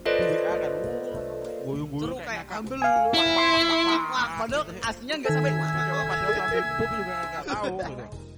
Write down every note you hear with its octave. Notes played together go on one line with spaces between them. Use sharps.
F4 A4 B4 C5 D5 D#5
F5 G#5
E4
C6
D#3 A4 E5 G#5 E6 G#6